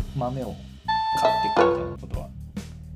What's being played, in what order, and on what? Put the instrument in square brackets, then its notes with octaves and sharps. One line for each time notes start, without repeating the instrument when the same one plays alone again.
[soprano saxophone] A5
[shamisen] E5
F4 B4 C#5